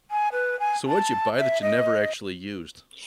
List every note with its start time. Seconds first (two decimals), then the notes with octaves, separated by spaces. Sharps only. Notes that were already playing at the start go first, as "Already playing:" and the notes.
0.10 G#5
0.32 B4
0.59 G#5
0.86 A5
1.38 E5
1.61 D#5